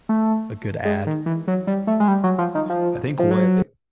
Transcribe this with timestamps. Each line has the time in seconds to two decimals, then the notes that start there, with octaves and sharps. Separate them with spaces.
0.09 A3
0.85 G#3
1.07 D#3
1.26 E3
1.48 F#3
1.67 G3
1.87 A3
2.00 G#3
2.08 G3
2.24 F#3
2.38 F3
2.55 D#3
2.70 F3
3.19 F3
3.31 F#3